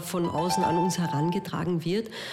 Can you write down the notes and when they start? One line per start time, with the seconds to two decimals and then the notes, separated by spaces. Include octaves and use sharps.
0.24 B5
0.38 A5
0.50 G5
0.63 A5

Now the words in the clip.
von außen an uns herangetragen wird.